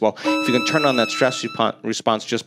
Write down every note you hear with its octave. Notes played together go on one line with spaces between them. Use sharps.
D#4 C#5 B5 E6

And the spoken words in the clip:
Well, if you can turn on that stress response just